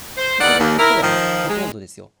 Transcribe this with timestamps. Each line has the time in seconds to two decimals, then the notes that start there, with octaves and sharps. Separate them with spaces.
0.17 C5
0.40 E2 D#3 D5 F#5
0.59 D#2
0.79 E4 A#4
1.01 D#3 F3
1.49 G#3